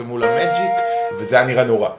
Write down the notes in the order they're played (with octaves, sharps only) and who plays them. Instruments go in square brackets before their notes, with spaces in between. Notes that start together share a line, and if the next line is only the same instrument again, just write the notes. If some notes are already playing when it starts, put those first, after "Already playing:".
[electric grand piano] A#4 [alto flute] F5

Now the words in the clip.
או מול המג'יק, וזה היה נראה נורא.